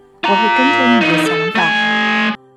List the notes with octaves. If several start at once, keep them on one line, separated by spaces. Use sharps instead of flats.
F4 A#5
E3 D#4
A4
A3 G#5